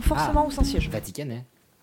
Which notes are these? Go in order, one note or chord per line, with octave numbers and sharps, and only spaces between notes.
D#4
C#4
C#4
D#3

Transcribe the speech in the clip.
forcément au Saint-Siège. Vaticanais.